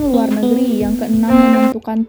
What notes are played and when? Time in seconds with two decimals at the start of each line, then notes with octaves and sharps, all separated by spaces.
0.14 C4
0.43 B3
1.29 C4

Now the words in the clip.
luar negeri. Yang keenam, menentukan